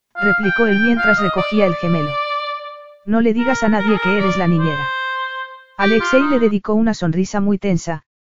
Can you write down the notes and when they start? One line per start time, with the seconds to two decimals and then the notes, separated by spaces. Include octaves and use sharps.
0.16 F5
0.44 G5
0.70 G5
0.98 F5
1.18 D#5
1.37 D5
1.57 D5
3.38 A#4
3.79 A#4
3.88 G#4
3.97 A#4
4.19 D5
4.59 C5
5.79 G4
6.00 F4
6.20 D#4